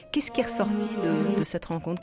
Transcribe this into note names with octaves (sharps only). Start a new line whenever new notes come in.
A#3
G#3
G3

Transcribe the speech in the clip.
Qu'est-ce qui est ressorti de, de cette rencontre?